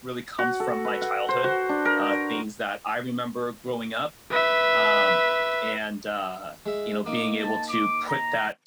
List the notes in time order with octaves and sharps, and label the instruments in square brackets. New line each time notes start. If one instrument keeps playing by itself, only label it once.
[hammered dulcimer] F#4
A4
B4
F#5
C5
F#4
D4
A#4
[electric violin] B4 E5
[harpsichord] G#3 E5
[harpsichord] A#3 D#4 [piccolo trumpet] D6
[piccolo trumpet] A5
D6
A#5